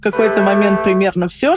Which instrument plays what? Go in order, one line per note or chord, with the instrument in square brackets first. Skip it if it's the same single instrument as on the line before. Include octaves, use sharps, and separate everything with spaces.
[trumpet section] A3 [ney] G4 [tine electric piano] B4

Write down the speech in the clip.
какой-то момент примерно все.